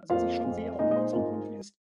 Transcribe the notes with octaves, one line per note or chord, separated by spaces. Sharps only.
F2 F3 A#3 F4 F5
F2 F3 G#3
A#2 G#3 D#4 D#5
D#5
C5
G#2 G#3 F4 A#4